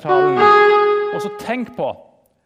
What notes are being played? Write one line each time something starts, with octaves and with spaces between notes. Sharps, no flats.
F#4
G#4